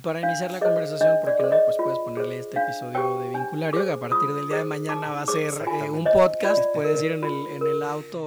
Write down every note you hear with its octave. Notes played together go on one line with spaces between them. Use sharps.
D4 F5
G#4 C5 D#5
D4 D#5
D5
G#4 C5
D#5
F4
G#4 C5
D4 F5
G4 C5 G5
D4 G#5
G#4 C5 D6
F4 D#6
G#4 C5
D#4 D6
G#4 C5 D6
F4 G#5
C5 D#5
F4 D5
A#4
F4
A#4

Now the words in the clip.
para iniciar la conversación, ¿por qué no? Pues puedes ponerle este episodio de Vinculario, que a partir del día de mañana va a ser eh, un podcast. Puedes ir en el, en el auto